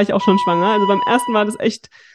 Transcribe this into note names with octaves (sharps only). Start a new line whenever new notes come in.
B5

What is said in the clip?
ich auch schon schwanger. Also beim ersten war das echt,